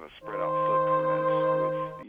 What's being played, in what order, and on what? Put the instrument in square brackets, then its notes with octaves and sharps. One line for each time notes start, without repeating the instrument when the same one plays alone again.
[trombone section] D#3 C5